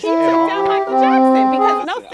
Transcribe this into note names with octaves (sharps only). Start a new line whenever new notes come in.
E4
G4
C4
G#4